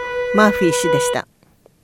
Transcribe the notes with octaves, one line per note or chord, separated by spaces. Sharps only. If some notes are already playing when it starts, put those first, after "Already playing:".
Already playing: B4
B4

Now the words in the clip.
マーフィー氏でした。